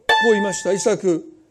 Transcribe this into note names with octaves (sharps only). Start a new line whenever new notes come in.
A5